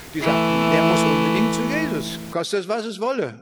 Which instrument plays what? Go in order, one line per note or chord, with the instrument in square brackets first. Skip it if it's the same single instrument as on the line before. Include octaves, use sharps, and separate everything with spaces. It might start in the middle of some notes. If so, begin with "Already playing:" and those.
[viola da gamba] E3 A3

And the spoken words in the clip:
Die sagten, der muss unbedingt zu Jesus, kostet es, was es wolle.